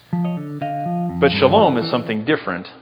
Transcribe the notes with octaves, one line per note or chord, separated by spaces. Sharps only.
F3
C#5 D#5
D3
D3 D#5 F5
F3
F2
G2
E3
E3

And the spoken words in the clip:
But shalom is something different.